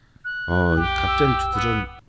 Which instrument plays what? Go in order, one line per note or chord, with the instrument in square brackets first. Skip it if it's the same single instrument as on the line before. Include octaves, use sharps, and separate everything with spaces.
[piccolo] F#6
[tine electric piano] B1 F2 [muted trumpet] G4
[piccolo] E6
[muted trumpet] B3